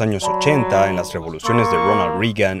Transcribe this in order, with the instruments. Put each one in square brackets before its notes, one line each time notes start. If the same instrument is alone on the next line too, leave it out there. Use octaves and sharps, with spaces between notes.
[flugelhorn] F#3 [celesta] D5 A5 B5
[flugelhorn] A#3 [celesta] C6 E6 A6 [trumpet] C#6